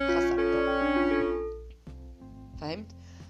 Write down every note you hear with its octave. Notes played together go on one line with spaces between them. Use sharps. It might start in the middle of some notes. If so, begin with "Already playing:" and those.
Already playing: C#4
F4
F4
C#4 A4
D5
G5
D4
F4
A4